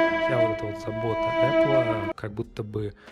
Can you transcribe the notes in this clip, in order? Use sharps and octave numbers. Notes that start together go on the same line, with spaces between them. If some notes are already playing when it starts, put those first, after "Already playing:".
Already playing: E4
E4